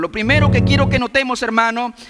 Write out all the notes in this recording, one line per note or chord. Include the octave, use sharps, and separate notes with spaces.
A1 F#2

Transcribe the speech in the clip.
Lo primero que quiero que notemos, hermano,